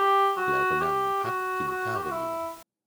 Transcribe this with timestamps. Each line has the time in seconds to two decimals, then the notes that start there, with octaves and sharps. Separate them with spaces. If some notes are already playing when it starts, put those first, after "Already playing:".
Already playing: G4
0.37 F#4
0.81 G4
1.24 F#4
1.68 F#4
1.96 G4
2.03 F#4
2.11 E4